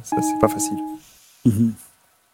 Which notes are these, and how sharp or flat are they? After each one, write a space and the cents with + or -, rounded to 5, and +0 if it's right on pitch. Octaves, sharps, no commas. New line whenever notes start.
D#4 +0 G#5 +10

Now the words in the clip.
Ça, c'est pas facile. Mhm.